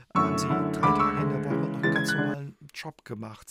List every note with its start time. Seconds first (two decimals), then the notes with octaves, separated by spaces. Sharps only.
0.15 F#2 D3 A3 E4 C#6 E6
0.49 F#2 D3 A3 E4
0.83 D2 D3 G#3 B5 D6
0.99 C#6 E6
1.17 D2 D3 G#3
1.50 C#3 E3 G#3
1.83 C#3 E3 G#3 A6
1.96 G#6
2.08 F#6
2.18 D3 G#3 D4